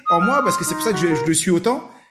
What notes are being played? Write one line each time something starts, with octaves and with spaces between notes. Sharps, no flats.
D#6
F6
C6
D#4
F#4
A#4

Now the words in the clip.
en moi parce que c'est pour ça que je, je le suis autant